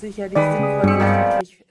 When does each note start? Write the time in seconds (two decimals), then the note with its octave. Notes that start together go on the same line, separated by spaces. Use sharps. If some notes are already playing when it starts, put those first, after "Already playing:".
0.35 D#3 G3 G#3 B4 D5
0.59 C#3 D#6
0.84 G2 B2 C4 C#7
1.00 D#3 F3 G3